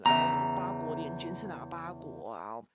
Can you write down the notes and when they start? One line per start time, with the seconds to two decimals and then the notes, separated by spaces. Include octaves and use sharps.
0.06 E2 C#3 E5 A#5